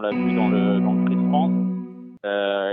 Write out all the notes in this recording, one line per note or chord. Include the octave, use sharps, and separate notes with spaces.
F#3 B3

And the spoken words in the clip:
l'a vu dans le dans le Prix de France. Euh,